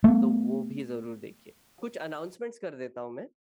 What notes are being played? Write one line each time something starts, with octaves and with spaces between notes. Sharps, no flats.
A3 B3